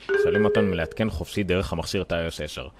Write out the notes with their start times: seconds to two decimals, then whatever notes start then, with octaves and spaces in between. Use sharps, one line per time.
0.09 G4
0.14 G#4
0.35 G#4
0.55 A#4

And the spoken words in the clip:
שואלים אותנו לעדכן חופשי דרך המכשיר את iOS 10.